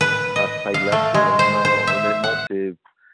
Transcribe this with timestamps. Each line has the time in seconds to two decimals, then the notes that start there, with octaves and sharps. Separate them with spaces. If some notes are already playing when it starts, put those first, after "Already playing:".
0.01 B4
0.36 D#5
0.74 F5
0.92 A3
1.14 G#3
1.39 C5
1.65 C5
1.87 E5
2.24 F#5